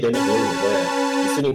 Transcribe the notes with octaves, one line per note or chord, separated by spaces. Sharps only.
C#4 B4 A5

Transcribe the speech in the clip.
되면 그걸로 된 거예요. 있으니